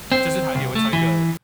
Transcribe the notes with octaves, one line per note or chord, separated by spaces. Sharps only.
C4
C2
A3
E3